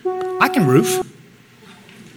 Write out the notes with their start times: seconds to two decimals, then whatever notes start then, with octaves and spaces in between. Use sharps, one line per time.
0.05 F#4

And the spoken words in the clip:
I can roof.